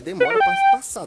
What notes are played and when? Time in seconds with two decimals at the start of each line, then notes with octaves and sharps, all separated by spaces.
0.20 B4
0.25 F#5
0.30 A#4
0.35 A4
0.40 G5